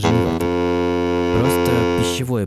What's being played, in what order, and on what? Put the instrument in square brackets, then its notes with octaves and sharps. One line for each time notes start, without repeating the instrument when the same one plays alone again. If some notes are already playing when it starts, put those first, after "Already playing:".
[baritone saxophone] E2
F2
E2
F2
F2